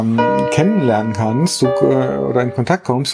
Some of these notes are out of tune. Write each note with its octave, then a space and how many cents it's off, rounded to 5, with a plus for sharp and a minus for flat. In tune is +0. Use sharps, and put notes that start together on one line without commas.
D#4 -40 B4 -45
G4 +40 D5 -40